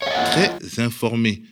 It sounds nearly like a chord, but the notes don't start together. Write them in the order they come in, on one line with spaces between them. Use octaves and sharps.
C#5 F5 D#5 F#5 F4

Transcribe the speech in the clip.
très informée.